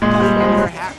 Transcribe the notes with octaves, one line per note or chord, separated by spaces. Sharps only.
A#2 G#3
G3
F3 G#3